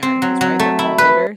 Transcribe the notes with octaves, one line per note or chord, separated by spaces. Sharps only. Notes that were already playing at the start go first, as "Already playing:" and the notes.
C4
F#3
F#3
A3
E4
B4